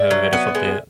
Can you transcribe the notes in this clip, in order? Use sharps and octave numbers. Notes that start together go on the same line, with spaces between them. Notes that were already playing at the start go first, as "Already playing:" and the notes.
Already playing: D5 E5
F#3
B3
G#3